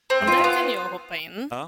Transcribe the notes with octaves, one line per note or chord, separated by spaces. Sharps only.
C4
F4
B3